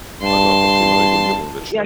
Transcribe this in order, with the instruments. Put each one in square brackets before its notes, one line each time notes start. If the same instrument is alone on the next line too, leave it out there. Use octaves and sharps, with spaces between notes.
[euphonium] G2 [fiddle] A5 C6